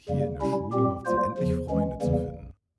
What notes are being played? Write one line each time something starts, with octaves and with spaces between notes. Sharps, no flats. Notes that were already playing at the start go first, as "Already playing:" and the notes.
C#3 G3 A#3
C3 G3 C#4 E4
A#2 G3 C4 G4
G3 A#3 F4 C5
E2 C#3 F3
E3 G#3 C#4
E2 C#3 E3 G3 A#3